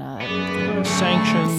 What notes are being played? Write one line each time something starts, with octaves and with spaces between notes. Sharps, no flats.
F#2 B3 G#4 D5
G#2 D#3 F#3
D2 A3 C#6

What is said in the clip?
Uh, uh, sanctions.